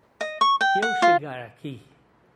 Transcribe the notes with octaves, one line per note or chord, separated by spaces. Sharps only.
D#5
C#6
G5
F#5
F4